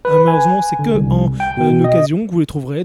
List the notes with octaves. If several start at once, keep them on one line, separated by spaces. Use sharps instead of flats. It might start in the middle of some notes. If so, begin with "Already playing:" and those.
B4
G#5
D3
C2
G5
B2
D#5